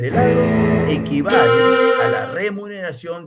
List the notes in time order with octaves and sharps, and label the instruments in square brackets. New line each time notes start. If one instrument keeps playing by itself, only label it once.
[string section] E2 A2
[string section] C4 [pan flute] A#4